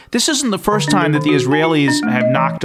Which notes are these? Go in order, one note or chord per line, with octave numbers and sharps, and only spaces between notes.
D3
D4
A4
D#3
F#4
G#5
F4
D4
A3
D#5
E3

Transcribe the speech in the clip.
this isn't the first time that the Israelis have knocked